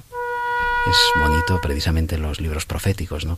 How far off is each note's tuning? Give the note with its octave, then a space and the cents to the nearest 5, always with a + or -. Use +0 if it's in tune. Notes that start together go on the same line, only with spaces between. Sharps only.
B4 -40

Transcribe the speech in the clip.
Es bonito precisamente los libros proféticos, ¿no?